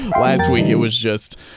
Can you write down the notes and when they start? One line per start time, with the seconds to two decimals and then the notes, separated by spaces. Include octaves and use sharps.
0.12 E5 F5 G5 C6
0.25 F#3 A#3 G4
0.39 F2 A#4 G5 A6
0.57 D3 E3 G3 A3 D4 D#4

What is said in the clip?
last week it was just